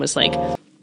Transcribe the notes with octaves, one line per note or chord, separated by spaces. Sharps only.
D#2 C#3 F3 A#3